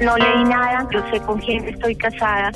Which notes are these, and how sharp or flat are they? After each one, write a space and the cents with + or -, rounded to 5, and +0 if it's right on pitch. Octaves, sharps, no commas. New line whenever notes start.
B3 -25 C5 +0 E5 +0
A#3 +0 G4 +0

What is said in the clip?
No leí nada, yo sé con quién estoy casada.